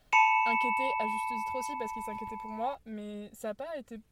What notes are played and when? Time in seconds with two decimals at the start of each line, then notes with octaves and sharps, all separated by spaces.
0.13 A5 B5 C#7 E7